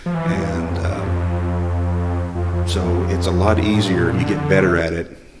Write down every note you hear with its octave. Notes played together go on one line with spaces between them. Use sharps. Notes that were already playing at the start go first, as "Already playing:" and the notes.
F3
E3
G2
E2
F2
F2
G2
F2
F2
F2
F2
E2
F2
F2
A2
G2
C3
A#2
D3
D3
C3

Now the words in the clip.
and uh, so it's a lot easier. You get better at it,